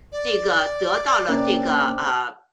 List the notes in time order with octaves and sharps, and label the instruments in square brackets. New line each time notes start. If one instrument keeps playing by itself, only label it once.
[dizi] D5
[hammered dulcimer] C3 D4 [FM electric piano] A#3 C#4 A#4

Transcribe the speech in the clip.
这个得到了这个呃